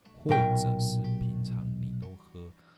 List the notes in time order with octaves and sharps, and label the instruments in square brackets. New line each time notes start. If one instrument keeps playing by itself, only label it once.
[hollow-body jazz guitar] B1 A#2 A#4 G5